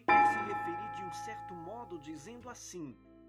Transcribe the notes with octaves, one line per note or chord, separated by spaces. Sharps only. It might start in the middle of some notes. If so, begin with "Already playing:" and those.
G#5 E6 A6 D7